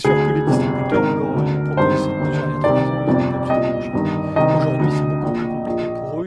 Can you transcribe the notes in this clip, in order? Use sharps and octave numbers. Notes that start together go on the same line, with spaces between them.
D2 D3 G#4
G1 F2 C3
G#1 G#2 D#3 A#4
D2 D3
G#1 G2 D#3 C5
D#2 D3
C2 C3 D#3 D5
G1 F2 C3
C2 A#2 D#5
G1 G2 D#3
C2 C3 D#3 D#5
D2 D3
A#1 A#2
A#1 A#2